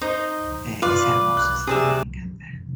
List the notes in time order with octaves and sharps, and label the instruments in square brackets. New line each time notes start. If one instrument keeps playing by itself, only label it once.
[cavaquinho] D#4 D#5 [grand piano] C5
[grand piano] F4 [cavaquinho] B4 D5
[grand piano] F#6
[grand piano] C3 [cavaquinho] G#4 D5 E5